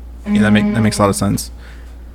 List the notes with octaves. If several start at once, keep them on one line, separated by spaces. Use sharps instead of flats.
G#3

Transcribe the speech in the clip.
Yeah, that make that makes a lot of sense.